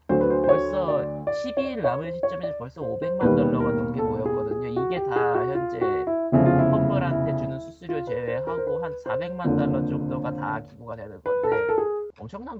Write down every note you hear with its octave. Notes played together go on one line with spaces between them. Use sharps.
D2 D3 F#3 C5
B4
C5
C5
C#5
D5
D5
C#5
D5
C#5
C5
C#5
D5
C5
C5
E1 D#2 D#3 G3 B4
A#4
A4
G#4
G#4
F#4
G4
G#4
F#4
F4
F#4
E4
F1 E2 C#3 F3 E4
F4
E4
E4
F4
B4
C5
A#4
C5
B4
C5
F#1 F2 D3
B4
A4
A#4
A4
G#4